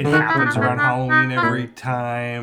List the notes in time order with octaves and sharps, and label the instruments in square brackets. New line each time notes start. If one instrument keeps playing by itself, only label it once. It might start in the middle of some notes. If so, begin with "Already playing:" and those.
[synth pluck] D3
[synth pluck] D#3 [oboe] F#4
[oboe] E4
[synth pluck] C#3
[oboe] D#4
D4
[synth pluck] A2
[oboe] C#4
D4
D#4
F4
[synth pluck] A#2 [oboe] E4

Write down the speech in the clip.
it happens around Halloween every time.